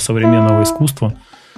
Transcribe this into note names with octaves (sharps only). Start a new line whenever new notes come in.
E4